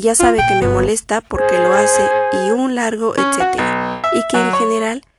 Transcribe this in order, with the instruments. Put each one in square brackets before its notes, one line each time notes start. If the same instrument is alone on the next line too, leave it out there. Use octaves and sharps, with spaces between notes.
[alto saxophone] F4
[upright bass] A#2 [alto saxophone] G5
[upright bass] G1 [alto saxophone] B3
[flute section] G#4 C5 G#5 G#6
[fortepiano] C#4
F#4
B1
E5
F#3
C#5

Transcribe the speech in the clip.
ya sabe que me molesta porque lo hace y un largo etcétera, y que en general